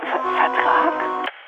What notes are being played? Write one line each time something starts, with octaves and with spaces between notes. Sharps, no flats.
C4
F#4
B4
D#4
C4
F#4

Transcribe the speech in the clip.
Vertrag?